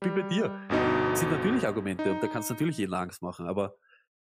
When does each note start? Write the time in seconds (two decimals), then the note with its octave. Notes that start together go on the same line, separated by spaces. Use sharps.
0.02 G3
0.69 G1 D2 B2 D#4
1.99 D#4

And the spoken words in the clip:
bin bei dir. Sind natürlich Argumente und da kannst du natürlich jeden Angst machen, aber